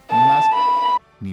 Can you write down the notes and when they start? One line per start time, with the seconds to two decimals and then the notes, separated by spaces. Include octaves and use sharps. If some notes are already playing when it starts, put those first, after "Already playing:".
0.10 A5
0.53 B5